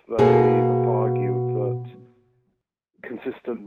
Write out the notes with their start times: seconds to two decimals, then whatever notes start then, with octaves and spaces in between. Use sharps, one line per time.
0.19 B2 A#3 G#4